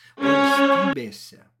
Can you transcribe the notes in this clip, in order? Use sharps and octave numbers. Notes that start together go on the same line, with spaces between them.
C#4 C#5